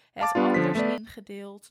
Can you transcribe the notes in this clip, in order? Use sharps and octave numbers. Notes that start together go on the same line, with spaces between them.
F5 A5 D6 A6
G3 B3 D4 F4
D3 F3 B6
A3 B3 D5